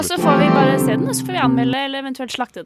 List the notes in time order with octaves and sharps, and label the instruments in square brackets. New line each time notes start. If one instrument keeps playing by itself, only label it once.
[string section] E3 A3 C4 G4 [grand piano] F3
[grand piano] G3
D3
C3
C3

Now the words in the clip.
Og så får vi bare se den, og så får vi anmelde eller eventuelt slakte